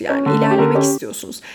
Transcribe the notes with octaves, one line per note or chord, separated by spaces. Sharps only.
C#4
D3
C#4
G4
D3 A#4
C#4 G4